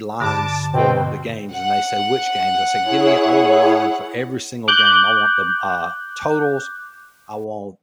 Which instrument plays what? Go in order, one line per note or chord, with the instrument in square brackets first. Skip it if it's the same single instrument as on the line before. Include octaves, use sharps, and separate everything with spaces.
[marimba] G2 D3 [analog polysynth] A5 D6
[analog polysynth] B2 C4 G5
[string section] F#5
[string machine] E4 G#4 C#5
[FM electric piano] D6 F#6 G6